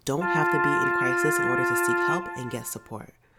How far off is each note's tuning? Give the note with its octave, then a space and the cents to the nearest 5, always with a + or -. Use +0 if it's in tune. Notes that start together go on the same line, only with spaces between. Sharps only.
F4 +0 A5 +0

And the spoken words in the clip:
don't have to be in crisis in order to seek help and get support.